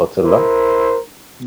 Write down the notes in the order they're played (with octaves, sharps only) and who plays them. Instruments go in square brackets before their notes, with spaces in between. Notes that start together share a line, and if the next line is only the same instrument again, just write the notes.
[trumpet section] E4 C5 [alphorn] A#4